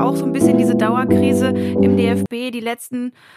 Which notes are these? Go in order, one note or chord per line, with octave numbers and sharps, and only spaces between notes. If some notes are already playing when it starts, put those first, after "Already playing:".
Already playing: E3 G3 C#4 E4
A#2 G#3 B3 E4
G2 G3 B3 E4
G2 G3 C#4 G4 B4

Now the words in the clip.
auch so ein bisschen diese Dauerkrise im DFB, die letzten